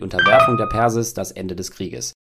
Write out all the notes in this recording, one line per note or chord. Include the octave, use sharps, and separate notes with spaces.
G6
D6
E5
D#6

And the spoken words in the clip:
Unterwerfung der Persis, das Ende des Krieges.